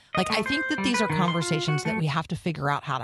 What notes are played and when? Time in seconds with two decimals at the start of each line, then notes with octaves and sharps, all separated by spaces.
0.15 D#5
0.30 A3
0.46 C5
0.78 G3
0.94 B4
1.10 D#3
1.28 C6
1.41 F4
1.68 F#4
1.85 A3